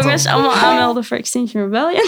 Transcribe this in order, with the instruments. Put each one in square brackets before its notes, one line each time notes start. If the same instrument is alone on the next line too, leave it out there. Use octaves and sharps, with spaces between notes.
[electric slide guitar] C#3
[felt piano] A#4
[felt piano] E4 E5 A5 [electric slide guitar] G4 D#5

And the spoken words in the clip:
jongens, allemaal aanmelden voor Extinction Rebellion.